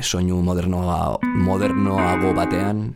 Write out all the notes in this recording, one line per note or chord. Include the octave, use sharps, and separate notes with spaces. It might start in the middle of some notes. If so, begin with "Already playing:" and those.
B3
C4
C4 D#4 F#4 G#4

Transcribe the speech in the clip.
soinu modernoa, modernoago batean